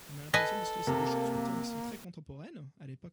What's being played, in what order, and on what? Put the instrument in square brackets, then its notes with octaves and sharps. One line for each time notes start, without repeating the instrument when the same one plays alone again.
[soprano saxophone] A4 [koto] B4 D#5 G#5
[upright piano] C3 [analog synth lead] A#3